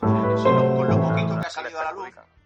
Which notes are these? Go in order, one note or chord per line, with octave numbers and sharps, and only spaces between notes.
A2 G3 A4
B4
C3 F#3 A3 C5
A2 E3 A3